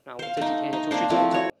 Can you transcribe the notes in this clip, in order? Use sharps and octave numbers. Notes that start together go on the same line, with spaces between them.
C5 F5
A3 D#4
D#4
A#3 C4 D4 C5
F3 A3 C4 E4
F#4 C#5